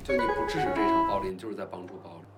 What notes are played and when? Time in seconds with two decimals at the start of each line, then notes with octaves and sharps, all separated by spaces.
0.10 C#5
0.19 B4
0.29 G#4
0.47 G#4
0.57 F#4
0.66 C#4
0.76 E4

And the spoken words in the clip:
就你不制止这场暴力，你就是在帮助暴力。